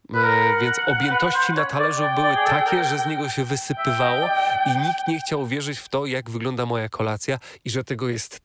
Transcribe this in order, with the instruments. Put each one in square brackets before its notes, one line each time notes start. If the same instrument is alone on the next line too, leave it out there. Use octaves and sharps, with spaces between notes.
[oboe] B4
[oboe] A#4 [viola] F#5
[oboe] B4
C5
C#5
D5
[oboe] D5 [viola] G5
[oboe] D5
G#4
A4
A#4
[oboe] E5 [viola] G5
[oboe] D#5
D5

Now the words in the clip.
E, więc objętości na talerzu były takie, że z niego się wysypywało i nikt nie chciał wierzyć w to, jak wygląda moja kolacja i że tego jest